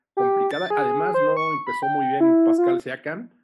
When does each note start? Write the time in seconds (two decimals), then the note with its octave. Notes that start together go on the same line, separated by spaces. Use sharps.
0.17 G4
0.51 A6
0.70 G#4
1.14 C5
1.37 C#6
1.67 B5
1.83 G5
2.20 E4
2.58 F4